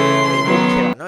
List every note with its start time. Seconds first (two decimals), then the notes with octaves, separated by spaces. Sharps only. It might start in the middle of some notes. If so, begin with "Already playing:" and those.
Already playing: C#3 E3 A3 C6
0.41 D#3 F#3 B3